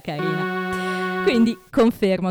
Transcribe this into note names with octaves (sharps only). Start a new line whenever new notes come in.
F#3 F#4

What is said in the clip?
carina. Quindi confermo